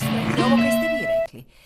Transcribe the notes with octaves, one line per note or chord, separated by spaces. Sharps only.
C#3 A3
A#3 C6
E5